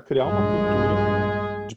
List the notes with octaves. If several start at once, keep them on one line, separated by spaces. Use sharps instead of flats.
A#1 G2 G#3 G#4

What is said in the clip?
criar uma cultura de